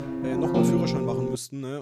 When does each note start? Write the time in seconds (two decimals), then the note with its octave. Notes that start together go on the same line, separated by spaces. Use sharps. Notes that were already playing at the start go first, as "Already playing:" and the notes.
Already playing: C#3 C4 E4
0.22 C#3
0.32 F3
0.44 C#3
0.54 C3 F3 A#3 C#4 G4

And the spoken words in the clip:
äh, nochmal einen Führerschein machen müssten, ne?